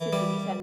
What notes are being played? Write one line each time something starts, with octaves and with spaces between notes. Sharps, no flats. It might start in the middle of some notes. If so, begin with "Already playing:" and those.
Already playing: E3 A#4
G3